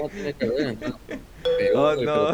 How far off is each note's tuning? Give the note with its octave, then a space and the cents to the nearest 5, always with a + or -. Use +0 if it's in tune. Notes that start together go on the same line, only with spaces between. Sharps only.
B4 +20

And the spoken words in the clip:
No tiene que haber, Perú, oh, no.